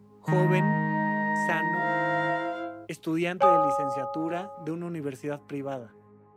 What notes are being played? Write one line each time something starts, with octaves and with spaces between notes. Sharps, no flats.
D#3 G#3 D#4 A#5
E4 C5 F5
C#5 G#5 D#6